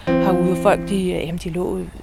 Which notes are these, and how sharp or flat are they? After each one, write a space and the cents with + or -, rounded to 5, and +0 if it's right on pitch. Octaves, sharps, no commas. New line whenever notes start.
E3 +45 C4 +0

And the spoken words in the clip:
herude, og folk de, øh, jamen, de lå øh,